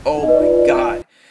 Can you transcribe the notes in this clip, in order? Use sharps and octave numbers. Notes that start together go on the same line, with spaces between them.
D#4
D#5
B4
D5
F4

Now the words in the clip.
Oh my god.